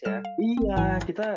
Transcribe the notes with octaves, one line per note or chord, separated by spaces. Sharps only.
G3 A4 F6 E7
F5
G#1 C4
A1 G#2 E3 E4 G#5